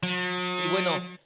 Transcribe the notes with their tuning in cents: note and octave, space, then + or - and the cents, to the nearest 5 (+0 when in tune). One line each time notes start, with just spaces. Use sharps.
F#3 -45